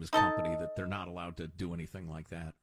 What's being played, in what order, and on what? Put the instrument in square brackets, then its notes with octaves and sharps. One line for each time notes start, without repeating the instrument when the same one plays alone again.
[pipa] D#4 A4 D#5 A5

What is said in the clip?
his company that they're not allowed to do anything like that,